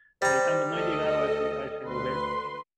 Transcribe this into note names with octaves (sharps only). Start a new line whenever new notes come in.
G3 C5 A#5
D2 A4 D#5
D2 B4 C6